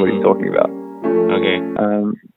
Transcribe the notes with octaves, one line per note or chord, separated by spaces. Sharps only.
G3 A#3 C#4
F3 A3 C#4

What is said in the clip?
what he's talking about. Okay. Um,